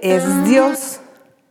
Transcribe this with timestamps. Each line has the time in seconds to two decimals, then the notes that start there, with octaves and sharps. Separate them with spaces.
0.10 C4
0.25 C#4
0.41 D4
0.57 D#4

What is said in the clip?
es Dios,